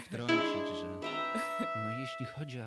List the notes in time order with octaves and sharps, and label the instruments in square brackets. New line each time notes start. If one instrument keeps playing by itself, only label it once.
[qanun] G#3 D4 [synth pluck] E4
[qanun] B4 G5 A#5 [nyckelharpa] E5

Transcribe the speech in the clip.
wtrącić, że no jeśli chodzi o